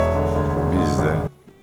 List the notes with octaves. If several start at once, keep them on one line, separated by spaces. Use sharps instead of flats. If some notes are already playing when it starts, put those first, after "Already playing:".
Already playing: E1 B2 G#3 C#5 E5
D3
D2
E1
G#2
G#1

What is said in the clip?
biz de